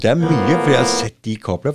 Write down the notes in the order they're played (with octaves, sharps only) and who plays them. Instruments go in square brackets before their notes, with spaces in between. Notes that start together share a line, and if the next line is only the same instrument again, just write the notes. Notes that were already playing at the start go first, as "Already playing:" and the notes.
[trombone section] A2 F3 A#3 B3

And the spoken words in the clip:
det er mye, for jeg har sett de kablene.